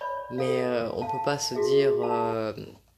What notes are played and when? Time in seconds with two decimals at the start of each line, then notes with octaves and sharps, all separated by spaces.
0.01 C#5 D5 B5
0.38 A4 F5
1.01 F5 A5
1.55 F#4 G#4 E5
2.02 F5 A5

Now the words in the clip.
Mais euh, on ne peut pas se dire euh,